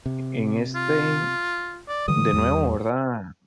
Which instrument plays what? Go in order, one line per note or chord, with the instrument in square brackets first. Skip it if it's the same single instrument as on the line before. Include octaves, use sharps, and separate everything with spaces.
[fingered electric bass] C3
[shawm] F4
D5
[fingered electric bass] D3 E3 G3 [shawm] D#6
[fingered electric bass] E2 G3